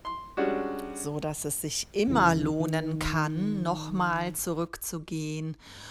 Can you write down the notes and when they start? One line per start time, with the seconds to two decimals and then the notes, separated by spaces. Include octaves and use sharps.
0.05 C6
0.37 G3 G#3 C#4 D4 F#4
2.08 F1 C2 C#3 E3
2.60 D#3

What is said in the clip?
so dass es sich immer lohnen kann, nochmal zurückzugehen